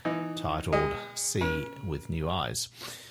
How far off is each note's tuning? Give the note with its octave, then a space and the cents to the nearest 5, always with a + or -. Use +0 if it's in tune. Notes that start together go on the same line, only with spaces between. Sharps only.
E3 +15 D#4 +0
G#3 -40 D#5 +0
C#4 +0 A#4 +45